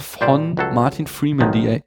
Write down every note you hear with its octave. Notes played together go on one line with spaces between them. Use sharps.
A#2 G3 C5 D5
C#2 F#3 A4
B1 D#3 F3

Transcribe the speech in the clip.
von Martin Freeman, die er